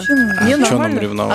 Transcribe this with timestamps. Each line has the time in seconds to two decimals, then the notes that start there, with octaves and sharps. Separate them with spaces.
0.04 G#6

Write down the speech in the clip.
Почему? А Не, нам нормально.